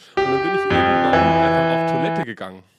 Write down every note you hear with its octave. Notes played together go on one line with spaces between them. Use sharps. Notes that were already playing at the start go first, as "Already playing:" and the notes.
G4
F2
E3